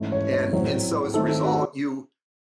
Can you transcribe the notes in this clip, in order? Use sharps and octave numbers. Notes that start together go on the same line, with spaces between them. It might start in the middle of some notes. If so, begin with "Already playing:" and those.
Already playing: G#2 E3 A3 C#4
C#5
C#5
A2 F#3 C4 C#5
D#3 A3 C4 D#4 A4
F#4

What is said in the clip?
And, mm. and so as a result, you,